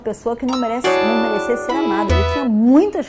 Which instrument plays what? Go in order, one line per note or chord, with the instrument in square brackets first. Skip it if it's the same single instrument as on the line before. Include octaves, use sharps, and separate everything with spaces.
[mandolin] A#5 E6
[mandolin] D4 G#4 G5 [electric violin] E4 A5 [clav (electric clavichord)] F#4 C#5
[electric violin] E4 G#4 [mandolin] B5
[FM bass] E2 [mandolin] B3 [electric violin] B4 E5